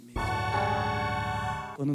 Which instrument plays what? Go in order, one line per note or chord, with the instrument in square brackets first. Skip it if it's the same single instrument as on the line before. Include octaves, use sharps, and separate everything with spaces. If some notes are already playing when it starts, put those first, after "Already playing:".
[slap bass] D1 G2 [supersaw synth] F#5 A5 C#6
[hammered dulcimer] G3 G#3 C#4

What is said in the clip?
mesmos. Quando